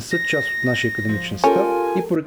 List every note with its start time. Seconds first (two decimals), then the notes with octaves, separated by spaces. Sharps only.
0.11 A#6
1.09 F3
1.44 C#4 F4 G4 A4 A#4 G#5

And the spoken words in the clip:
са част от нашия академичен състав и поради